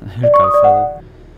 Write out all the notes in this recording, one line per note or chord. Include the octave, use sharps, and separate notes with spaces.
D5
C#6
D#6
D5
F#5